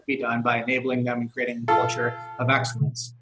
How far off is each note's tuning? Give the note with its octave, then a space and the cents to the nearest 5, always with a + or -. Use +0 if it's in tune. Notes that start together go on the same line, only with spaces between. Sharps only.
F4 -25 A4 +0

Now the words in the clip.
be done by enabling them and creating a culture of excellence.